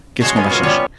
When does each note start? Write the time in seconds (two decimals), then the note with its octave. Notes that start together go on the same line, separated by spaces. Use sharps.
0.20 G#3 F#4 C5 C#5
0.36 B3 C#4
0.49 C#4 F4 F#4
0.63 G3 B3 G4 B4 C#5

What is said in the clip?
Qu'est-ce qu'on va chercher?